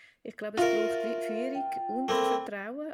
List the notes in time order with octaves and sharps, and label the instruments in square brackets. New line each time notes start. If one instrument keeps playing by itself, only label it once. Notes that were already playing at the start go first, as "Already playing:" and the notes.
[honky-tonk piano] F4 [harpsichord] F#4 A#4 [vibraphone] E5
[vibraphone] G5
[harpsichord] A3 A#3 C4 [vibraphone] G5 B5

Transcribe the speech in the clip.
Ich glaube, es braucht Führung und Vertrauen.